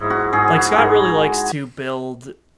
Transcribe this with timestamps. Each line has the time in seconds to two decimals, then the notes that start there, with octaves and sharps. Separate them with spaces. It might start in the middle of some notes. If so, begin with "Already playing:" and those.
Already playing: G#2 E4
0.10 F#4
0.33 G#2 G#4
0.56 F#4
0.73 G#2 F#4 G#4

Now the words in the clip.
like Scott really likes to build